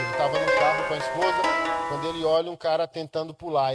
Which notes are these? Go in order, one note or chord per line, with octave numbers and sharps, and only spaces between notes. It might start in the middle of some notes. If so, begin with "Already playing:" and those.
Already playing: F3 C5
C3
G#3 C#5
C5
G#3 C#5
F3
C3
G#3 A#4
G#3 E4
E3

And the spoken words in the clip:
Ele estava no carro com a esposa, quando ele olha um cara tentando pular.